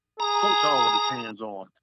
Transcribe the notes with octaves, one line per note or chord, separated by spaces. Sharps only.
G#4 A#5